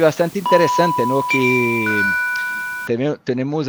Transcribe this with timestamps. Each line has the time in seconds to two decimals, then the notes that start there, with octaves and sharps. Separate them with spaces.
0.46 B5
1.30 D7
1.86 F#6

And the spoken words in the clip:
bastante interesante, ¿no? Que tenemos